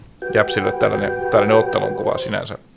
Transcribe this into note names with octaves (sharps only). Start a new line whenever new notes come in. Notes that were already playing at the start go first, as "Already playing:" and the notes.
F#4 G4 B4 G5
C5